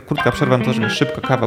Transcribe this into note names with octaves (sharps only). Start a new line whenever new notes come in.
F5 G5 C6 D#6 G6
G3 C#6 D6 G6
A3 A#3
E3 G3 G4 G#5 F6
A#4 D#5
C4 B4 G5 C6 E6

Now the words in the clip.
krótka przerwa, no to że wiesz, szybko kawa,